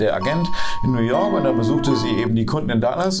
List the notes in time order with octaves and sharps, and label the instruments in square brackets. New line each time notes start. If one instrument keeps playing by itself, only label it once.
[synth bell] A#5 C#6
[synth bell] A#3 F5 [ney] E4
[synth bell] A5 C#6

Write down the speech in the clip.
der Agent in New York. Und dann besuchte sie eben die Kunden in Dallas.